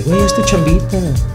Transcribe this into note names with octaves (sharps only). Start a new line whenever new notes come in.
C#5